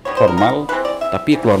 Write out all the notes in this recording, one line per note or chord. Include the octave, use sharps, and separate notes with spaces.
D3 G3 B3 C#5
C5
A#4
A#4
E3 G#3 C4 B4
D5
E5
C3 E3 G3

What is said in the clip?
formal tapi keluar